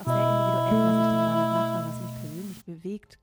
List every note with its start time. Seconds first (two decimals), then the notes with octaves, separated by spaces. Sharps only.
0.07 B2 E4 D#5
0.71 A3